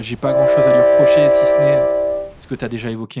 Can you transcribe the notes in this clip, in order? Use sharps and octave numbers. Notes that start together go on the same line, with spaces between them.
E4 G4 C5 D5